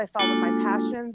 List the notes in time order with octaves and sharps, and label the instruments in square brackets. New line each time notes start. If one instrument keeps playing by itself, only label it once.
[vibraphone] G#3 A#3 D4 F4 F#4 A4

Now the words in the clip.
I followed my passions.